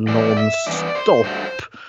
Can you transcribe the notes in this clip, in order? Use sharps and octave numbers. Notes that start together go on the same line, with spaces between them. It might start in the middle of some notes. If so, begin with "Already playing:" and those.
G2 E3 D5
E5
G2 E3 B3 D5
C5
G2 F#3 A3 C5